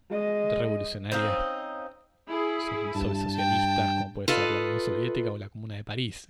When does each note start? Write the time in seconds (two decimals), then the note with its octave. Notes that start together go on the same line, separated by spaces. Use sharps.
0.11 G#3 D#5
1.12 C4 C#4 D#4 F5
2.27 E4 G#4
2.95 G2 A5
3.35 G5
4.28 F4 A4 B4 D#5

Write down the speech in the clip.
revolucionarias socialistas, como puede ser la Unión Soviética o la Comuna de París.